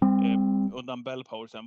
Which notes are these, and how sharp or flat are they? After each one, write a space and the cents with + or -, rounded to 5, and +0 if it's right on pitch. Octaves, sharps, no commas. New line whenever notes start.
G3 +35 C4 +0